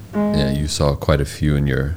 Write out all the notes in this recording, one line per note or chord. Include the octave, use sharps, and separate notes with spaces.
G#3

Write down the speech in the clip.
Yeah. You saw quite a few in your.